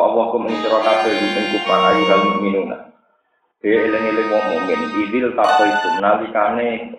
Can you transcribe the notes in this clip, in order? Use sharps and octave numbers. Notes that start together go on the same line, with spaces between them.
D#4 G#4
F4 C#5 G5
F#3 A#4 C#6
D#4
D#5 F#5 A5 F#6